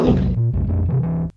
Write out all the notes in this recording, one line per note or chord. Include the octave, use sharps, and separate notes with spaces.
A#1 E2 C3 F#3
A#2
A#1 F2 G#2 C#3
A1 F2 A3 D4
C3 D#3 E3
D1 E3